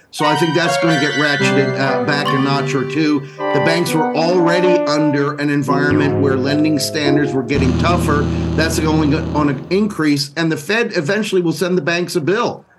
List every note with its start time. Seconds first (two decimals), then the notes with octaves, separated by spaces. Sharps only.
0.19 F#5 A#5 B5
0.34 G6
0.64 C#5 F5 F6
0.86 F#6 G6 A6 B6
1.38 C3 G3 C7
1.83 G3 B3
2.26 D3 A3 B3 G4 C6 C#6 A6
3.38 D3 D4 G4 C5 D5 B5
3.87 B3 F#5
4.22 D4
5.68 E3 C4 F#4
5.91 G#2
6.48 E5
7.05 D#4 F4 G#4
7.55 E2 A#2